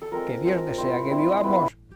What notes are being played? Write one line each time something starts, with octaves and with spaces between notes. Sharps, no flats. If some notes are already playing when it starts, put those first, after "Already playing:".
A4
F3 G#3 C4 A#4
F3 G#3 C4
G3 C4 E4 C5
G3 C4 E4 C5
G#3 B3 E4 B4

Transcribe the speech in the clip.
que Dios desea que vivamos